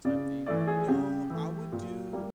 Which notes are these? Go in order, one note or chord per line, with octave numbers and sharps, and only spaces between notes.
C#3 D5
E3 A3 D5
G#4
C#3 G4
E3 A3
A#2
G3 A#3